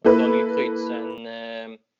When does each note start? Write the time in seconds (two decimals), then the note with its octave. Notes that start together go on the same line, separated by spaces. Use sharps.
0.04 A#3 E4 A4 B4